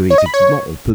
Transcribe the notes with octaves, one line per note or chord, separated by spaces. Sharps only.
C#5
D#5
B5
C#5